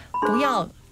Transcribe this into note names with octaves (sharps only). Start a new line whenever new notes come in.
B5
D4 G#4 C5 C6
D6
D6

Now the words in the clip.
不要。